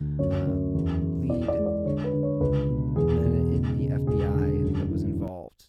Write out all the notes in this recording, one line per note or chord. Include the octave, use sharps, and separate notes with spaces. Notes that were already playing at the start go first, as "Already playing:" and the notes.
Already playing: D2
F#2 C#5
F#2
E2
E2
E3 D5
D5
G#3
D5
D3 C#5
B4
D3
C#5
C#2 B4
B2
E2 G#4
B2
C#3
C#3
E1 G#4
D3
F#2
E3